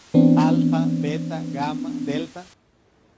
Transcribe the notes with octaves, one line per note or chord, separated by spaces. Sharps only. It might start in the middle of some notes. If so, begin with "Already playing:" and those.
E3 B3 C4 D4